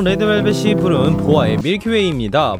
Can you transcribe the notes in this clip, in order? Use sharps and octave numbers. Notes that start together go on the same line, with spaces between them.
E3
C3
E3
G2
A1